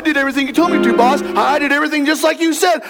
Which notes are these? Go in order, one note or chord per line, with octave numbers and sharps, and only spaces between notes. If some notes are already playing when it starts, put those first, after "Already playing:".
F3 G#3 C4 D#4 F4
F#4